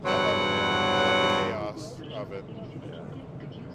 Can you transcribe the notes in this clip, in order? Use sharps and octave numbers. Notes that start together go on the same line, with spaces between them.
E2 G2 F#3 C5 C#5 F#5